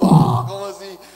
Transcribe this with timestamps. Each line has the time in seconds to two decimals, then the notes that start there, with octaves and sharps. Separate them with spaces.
0.02 F#3
0.11 D#3
0.20 B2